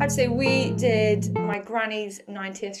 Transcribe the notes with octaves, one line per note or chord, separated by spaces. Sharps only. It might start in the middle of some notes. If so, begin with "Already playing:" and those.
Already playing: E2 B2 G#3
A2 F3 G#3 A#4
F3 A4